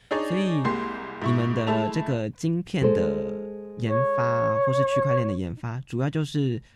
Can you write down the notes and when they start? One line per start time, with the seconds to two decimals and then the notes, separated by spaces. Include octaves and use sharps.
0.11 D4 D#4 G#4 C#5 D5
0.65 C2 G#3 A#3 G4 C6 C7
1.22 G#2 E4 C#6
1.67 G#3 A3 E4 A5 F7
2.82 G#3 A4 C5
3.84 C#5